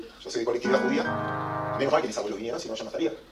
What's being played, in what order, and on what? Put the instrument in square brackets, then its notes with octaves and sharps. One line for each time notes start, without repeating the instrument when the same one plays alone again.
[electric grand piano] G#3 A#3 [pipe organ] B4 F#5
[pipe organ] G#2 C3 D#3 [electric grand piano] G6